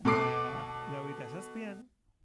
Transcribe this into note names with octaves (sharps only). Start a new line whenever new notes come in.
B2 A4 D6 C7